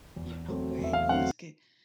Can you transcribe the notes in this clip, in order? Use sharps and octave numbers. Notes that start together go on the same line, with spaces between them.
E2
B2 F#3 A3 C4
E2
E5
F5
B2 F#3 A3 C4 F#5